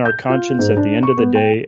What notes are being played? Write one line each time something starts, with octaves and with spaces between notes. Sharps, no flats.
G6
F4
G#2
D4
C#6
B3
G5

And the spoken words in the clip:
our conscience at the end of the day